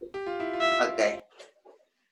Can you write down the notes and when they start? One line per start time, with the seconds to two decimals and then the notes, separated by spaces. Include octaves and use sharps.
0.14 G4
0.26 F4
0.40 E4
0.53 F4
0.61 E5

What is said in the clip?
Ok.